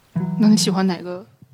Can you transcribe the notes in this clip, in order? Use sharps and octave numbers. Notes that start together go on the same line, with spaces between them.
E3 F#3